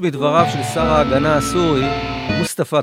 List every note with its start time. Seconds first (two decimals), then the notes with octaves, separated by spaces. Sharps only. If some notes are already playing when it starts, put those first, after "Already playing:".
0.16 C4 G#4
0.38 D2 A2 C3 A3 F#5
0.79 C2 A#3 B4 E5 E6
1.07 A#1 G2 C#4
1.83 C3 A4 F5 A5
2.29 G2 G#3 A3 D#4 B4 D#5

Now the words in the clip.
מדבריו של שר ההגנה הסורי, מוסטפא